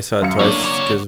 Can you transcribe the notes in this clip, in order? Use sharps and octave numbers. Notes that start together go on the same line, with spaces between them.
F#2 F5 C#7
F#3 A#3 D4 A4 C#5
C#3 C#5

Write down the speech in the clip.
saw it twice is because